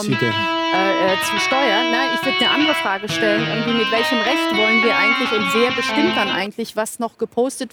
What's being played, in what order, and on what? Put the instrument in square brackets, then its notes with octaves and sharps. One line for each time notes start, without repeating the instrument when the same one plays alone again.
[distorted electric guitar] E4
E4
D#4
E4
F#4
E4
F#4
E4
F#4
E4
E3
D#3
C4
D#4
E4
F#4
C#4
C4
C#4
C#4
C4
C4
A3
C4
C4